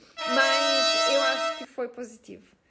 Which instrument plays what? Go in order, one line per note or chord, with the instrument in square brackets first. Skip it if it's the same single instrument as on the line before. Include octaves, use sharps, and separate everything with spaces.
[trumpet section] D#4 E5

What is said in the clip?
mas eu acho que foi positivo.